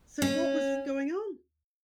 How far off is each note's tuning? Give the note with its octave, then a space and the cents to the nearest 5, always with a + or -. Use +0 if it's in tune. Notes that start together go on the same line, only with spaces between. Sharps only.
C#4 -20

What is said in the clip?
So what was going on?